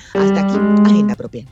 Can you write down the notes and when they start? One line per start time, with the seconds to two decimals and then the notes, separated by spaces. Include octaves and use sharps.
0.15 G3
0.54 G#3